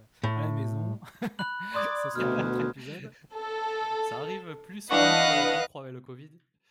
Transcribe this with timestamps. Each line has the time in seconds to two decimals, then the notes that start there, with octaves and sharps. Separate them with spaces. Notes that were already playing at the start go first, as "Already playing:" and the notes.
0.24 A2
1.39 B5 F#6 F#7
1.74 D5 C6 D#6 G#6
2.15 D2 B2 F6
3.35 A4
4.91 E3 D4 B4 D#5 F5 F#5 C#6 F#6